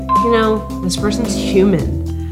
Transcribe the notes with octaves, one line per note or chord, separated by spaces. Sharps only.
C6
G#1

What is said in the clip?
you know, this person's human.